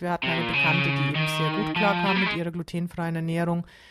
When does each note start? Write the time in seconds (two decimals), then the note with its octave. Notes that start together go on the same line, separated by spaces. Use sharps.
0.23 C3
0.38 A#2
0.54 C#3
1.15 D#3
1.76 F3
2.06 G3
2.16 A#3
2.22 G3
2.26 G#3